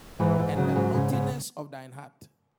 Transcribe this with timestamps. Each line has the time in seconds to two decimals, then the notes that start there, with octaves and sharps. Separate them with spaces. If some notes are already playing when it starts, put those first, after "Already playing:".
0.20 G#2 E3
0.39 G#2
0.57 C#3 F#3
0.76 G#2
0.94 G#2 C#3
1.13 G#2